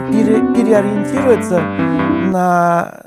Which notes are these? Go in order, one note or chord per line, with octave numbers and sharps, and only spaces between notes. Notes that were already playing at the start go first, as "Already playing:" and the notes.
Already playing: C3
C4
D4
B3
F#4
C4
G3
C3
D4
G2
A3
G2
E3 C4
E4
G2
E4